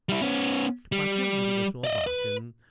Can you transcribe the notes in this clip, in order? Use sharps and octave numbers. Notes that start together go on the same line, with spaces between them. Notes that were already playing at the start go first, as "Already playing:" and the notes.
G3 E4
B3 C#4
G3
D5 D#5
B4